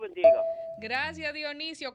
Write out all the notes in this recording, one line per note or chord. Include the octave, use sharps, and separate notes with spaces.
E5